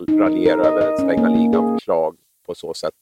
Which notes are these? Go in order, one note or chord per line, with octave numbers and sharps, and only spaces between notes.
D#4
A#4
A#4
D#5
D#5
C#4
A#3
A#3
G#4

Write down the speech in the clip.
raljera över ett stänga ligan-förslag på så sätt.